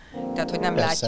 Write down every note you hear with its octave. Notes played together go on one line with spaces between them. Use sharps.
G2 D3 F3 A#3 C4
G#3 A#3